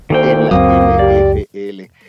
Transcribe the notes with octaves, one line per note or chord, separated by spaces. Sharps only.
D2 D#3 A#3 C5 G5
C#2 F#2 F#3 A#3 C4 D#6
G4 D5